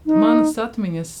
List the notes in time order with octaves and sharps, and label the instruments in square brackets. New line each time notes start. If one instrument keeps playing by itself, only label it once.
[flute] D#4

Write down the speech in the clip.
manas atmiņas,